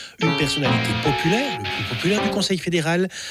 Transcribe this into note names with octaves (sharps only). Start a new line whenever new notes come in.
C#3 G4 A4
B1 F2 A#2 F3 A3 A#3 C4
F#4 A4 G#5 A6
C#2 C3
F#2 G3 C5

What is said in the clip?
une personnalité populaire, le plus populaire du Conseil fédéral,